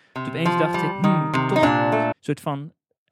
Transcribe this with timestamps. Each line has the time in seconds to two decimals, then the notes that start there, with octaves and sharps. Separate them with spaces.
0.16 C3
0.45 F3
0.74 G3
1.04 D#3
1.33 C3
1.56 D#4
1.63 A#2 D4
1.92 A3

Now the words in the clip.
Toen opeens dacht ik, hmm, ik heb toch een soort van...